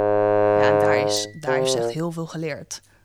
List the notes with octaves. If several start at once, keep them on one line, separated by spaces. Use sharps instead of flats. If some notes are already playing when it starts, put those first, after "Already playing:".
Already playing: G#2
C3
A#2